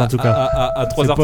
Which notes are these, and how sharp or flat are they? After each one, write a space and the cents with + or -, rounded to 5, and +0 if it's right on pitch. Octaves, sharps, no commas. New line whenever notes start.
E5 -5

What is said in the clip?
en à- tout cas. à, à- à trois C'est pas